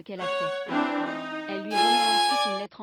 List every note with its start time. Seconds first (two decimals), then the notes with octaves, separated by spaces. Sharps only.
0.18 C#5 F#5
0.68 E3 C4 D4
1.06 D#4
1.72 F4 A4 G#5
2.29 D5